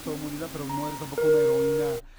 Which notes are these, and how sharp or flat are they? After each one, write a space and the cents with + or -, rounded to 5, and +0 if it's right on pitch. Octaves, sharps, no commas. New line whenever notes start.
C4 +20
A#5 +15
A#4 +10